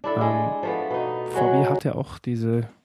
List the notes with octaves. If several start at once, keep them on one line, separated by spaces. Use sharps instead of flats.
D4 E4 A4
G#3
F3 A3 B3
B2 D#4
F#3 G#3 F#4